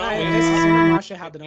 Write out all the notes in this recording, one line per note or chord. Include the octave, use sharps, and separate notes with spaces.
E3 E4